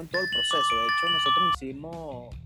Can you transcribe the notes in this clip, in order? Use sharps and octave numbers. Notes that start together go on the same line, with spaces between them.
A6
F#7
D6
D7
A6
F#7
D6